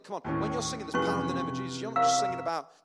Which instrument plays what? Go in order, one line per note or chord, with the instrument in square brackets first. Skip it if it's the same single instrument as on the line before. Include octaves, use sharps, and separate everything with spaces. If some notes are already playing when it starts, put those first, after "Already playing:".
[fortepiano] D#2 A2 C#4
[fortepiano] F2 G#4 [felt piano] C3 E3 [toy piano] C#4 B4 C#6
[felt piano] C3
[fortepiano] A#4 C#5 E5 [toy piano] F5 [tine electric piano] E6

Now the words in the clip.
Come on. When you're singing there's power in the name of Jesus, you're not just singing about